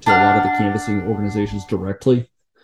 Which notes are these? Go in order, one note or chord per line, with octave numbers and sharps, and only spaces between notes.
D4 F#5 F6